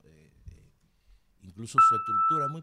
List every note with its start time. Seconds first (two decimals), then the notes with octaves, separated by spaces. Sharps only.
1.78 E6